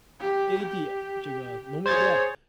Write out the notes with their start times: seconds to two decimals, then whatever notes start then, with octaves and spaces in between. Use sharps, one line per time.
0.20 G4
0.60 G4
1.86 G#4 C5 C#5 G#6 A6